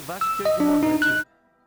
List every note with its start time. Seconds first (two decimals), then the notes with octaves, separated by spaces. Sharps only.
0.21 E6
0.45 D#5
0.60 D4
0.83 D#4
1.02 F#6